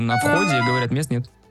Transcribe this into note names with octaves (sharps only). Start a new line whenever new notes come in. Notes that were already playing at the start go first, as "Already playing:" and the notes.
F#5
D4
D#6
F5
B5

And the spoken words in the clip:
на входе говорят, мест нет,